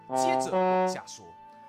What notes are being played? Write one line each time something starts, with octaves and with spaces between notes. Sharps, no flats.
C3
F#3